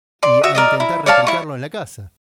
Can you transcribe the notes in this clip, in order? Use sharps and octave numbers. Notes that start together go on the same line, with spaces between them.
D5 C6
F#4 E5 D#6
A#4 D5 D#5
E4
C#5 D5 F5 A5
E4 C#6